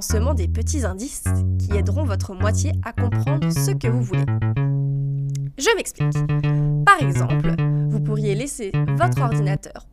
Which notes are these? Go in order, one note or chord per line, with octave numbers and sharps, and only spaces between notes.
E2
F#2
E2
F#2
F#2
G2
A2
C#3
E3
C#3
B2
C#3
A2
A2
C#3
D3
D3
D3
D3
C#3
B2
D3
E3
D3
D3
C#3
B2
C#3
D3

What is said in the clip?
semant des petits indices qui aideront votre moitié à comprendre ce que vous voulez. Je m'explique. Par exemple, vous pourriez laisser votre ordinateur